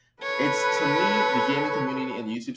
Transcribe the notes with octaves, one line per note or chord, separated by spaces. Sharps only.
A4 B4 C#5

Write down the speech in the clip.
it's to me the gaming community and YouTube